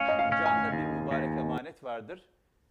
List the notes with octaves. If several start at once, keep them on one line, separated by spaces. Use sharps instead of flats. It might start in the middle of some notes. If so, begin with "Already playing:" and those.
Already playing: C#4 F5
D#5
F5
C#4
G#5
D#2
D#2